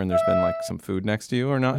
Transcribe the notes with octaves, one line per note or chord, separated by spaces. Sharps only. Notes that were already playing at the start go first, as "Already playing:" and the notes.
E5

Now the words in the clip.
and there's been like some food next to you or not.